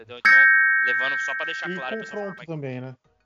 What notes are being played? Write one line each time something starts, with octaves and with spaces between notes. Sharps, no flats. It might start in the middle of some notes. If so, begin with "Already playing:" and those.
E6 G6 G#6 A#6 C#7